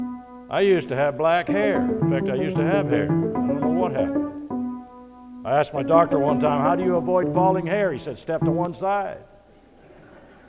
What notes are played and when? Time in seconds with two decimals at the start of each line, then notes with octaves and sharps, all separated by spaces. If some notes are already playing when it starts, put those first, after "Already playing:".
Already playing: B3
1.48 D4
1.62 C#4
1.75 B3
1.88 A3
2.01 E3
2.20 G3
2.38 F#3
2.55 E3
2.72 D3
2.91 D3
3.09 E3
3.22 A3
3.35 B3
3.48 C#4
3.62 B3
3.80 A3
3.98 C#4
4.15 D4
4.50 B3
5.76 C#4
5.93 D4
6.11 C#4
6.28 B3
6.46 B3
6.64 C#4
6.82 B3
6.96 B3
7.22 D3
7.35 E3
8.41 E3